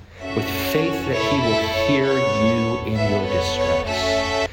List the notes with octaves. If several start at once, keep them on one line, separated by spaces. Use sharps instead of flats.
C#4 F#4 A4 E5
C#5
A3 E4 A4 C#5
E5
C#5
B3 A4 C#5
B3 A4 E5
C#5
C#5
A3 C#4 F#4 A4 E5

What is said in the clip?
with faith that he will hear you in your distress.